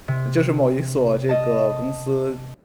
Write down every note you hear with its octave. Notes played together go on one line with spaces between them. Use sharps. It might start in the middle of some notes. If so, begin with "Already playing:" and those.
C3
D#5 A5